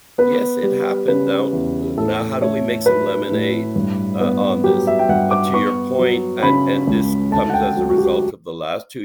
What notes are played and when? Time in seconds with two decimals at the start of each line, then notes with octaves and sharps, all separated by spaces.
0.18 B3 B4
0.63 G3
1.08 C#3 B4
1.52 E2
1.97 A2 A4
2.41 A3 C#5
2.86 F#3 B4
3.31 A2
3.76 G2
4.20 B3
4.64 F#3 G4
4.87 E5
4.99 G5
5.09 G2 F#5
5.31 D6
5.53 B3 C#6
5.98 F#3
6.43 C#3 B5
6.87 C#2
7.31 D2 A5
7.50 F#5
7.54 G5
7.77 F#3
7.89 F#4
7.98 G4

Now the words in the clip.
Yes, it happened. Now, uh, now how do we make some lemonade uh, on this? But to your point, and and this comes as a result of the last two